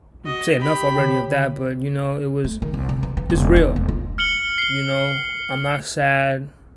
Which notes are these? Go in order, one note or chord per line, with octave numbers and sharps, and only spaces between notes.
F#4 D#5
G4 B5
D3 G5
A3
D#3
C2
C3
E3
E3
E1
D#3
F1
F4
F6 C#7 F#7 G7
C7 G7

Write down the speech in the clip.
say enough already of that, but you know, it was it's real. You know, I'm not sad.